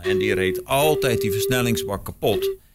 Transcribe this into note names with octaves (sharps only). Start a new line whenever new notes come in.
F#4
G4
F#4
G4